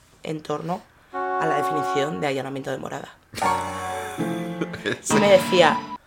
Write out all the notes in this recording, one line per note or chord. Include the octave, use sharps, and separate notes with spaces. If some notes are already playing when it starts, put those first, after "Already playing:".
C#4 F#4
F#2 D4 A#4 F#5 C#6
E3 F3 A3
G1 D#3 A3 A#3 B5